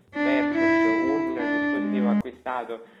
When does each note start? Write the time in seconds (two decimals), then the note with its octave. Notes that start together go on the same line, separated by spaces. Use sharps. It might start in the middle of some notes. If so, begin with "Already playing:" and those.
0.14 D4
0.55 E4
1.38 D4
1.79 G#3